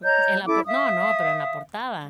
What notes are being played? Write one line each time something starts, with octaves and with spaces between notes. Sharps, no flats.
C#5 D#5 A#5 G6
E4 A4 D6
E5 F5 D#6